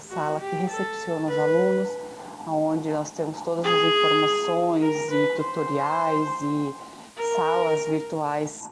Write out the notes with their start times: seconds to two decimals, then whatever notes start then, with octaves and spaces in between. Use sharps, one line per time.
0.10 F#4
0.40 G4
0.69 A4
1.28 B4
3.64 G#4
4.82 A#4
5.11 B4
5.40 C5
7.17 A#4